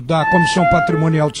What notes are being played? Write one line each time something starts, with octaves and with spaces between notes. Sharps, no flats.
A5
F5
A4